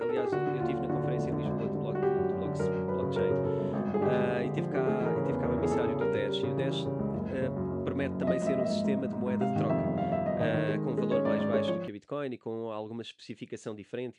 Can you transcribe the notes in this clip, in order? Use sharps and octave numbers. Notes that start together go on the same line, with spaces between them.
A#4
A4
G#4
G4
D3 F#4
D3
D#2 F4
F#3
D3 F#4
D3
F1
D3
G#1
G3
D3
G3
F#4
G3 G4
F#2
F#2
D3
F#2 A#4
F#2
F#2 B4
C#3
F#2 A#4
C#3
C#3 A4
G1
G#1
G2
G#4
D3 G4
G#1
G#1
D3
F3
D3 G4
A3 G#4
E3 A#4
C#3
B4
E2
E2 A#4
E3
G#4
E2 A4
C#3
G3 A#4
C#3
G3
C#3
E3
G3
C#3
C#2
F#1
F#1
C#3
F#2
F#1
F#1
F#1
F#2
E5
F3 D#5
G#1
E5
A#3 D#5
E5
G#2
G#2
G#2
G#2
G#2
C3 F5
D#3
F2 E5
G1
G1 F5
G1 E5
G1 D#5
D#3 D#5
D#3
G#3
C#4
G#3
C#4 C#5
G#2 D5
G#2 D5
G#3 C#5
F3 C#5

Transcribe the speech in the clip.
Aliás, eu estive na conferência em Lisboa de, block, de block, blockchain uh, e, tive cá, e tive cá o emissário do Dash. E o Dash uh, promete também ser um sistema de moeda de troca uh, com um valor mais baixo do que a Bitcoin e com alguma especificação diferente